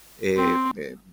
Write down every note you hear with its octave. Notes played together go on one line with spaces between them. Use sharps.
C4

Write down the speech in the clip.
eh, eh,